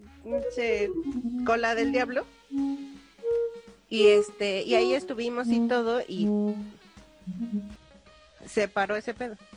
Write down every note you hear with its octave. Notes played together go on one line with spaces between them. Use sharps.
C#5
B4
B4
A#4
G#4
F#4
E4
C#4
B3
A#3
B3
C#4
C#4
A#4
G#4
F#4
A#3
G#3
F#3
A#3
G#3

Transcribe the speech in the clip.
pinche cola del diablo. Y este, y ahí estuvimos y todo, y se paró ese pedo,